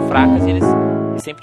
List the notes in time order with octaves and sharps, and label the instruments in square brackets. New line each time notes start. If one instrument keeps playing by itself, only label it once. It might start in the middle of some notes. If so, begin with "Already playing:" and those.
Already playing: [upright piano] A2 E3 G#3 C#4 F#4
[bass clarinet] F2
F#2
[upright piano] A2 E3 G#3 C#4 F#4